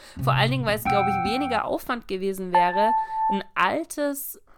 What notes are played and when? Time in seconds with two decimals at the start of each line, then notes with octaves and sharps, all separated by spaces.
0.17 A1 C3
0.67 F#2 A#2
0.85 F2 B2 F#5 G5 E6
1.25 F2
2.55 A5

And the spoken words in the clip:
Vor allen Dingen, weil es, glaube ich, weniger Aufwand gewesen wäre, ein altes